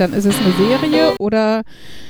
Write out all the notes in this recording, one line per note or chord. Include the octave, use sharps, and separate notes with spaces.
D3 C4
B3 G4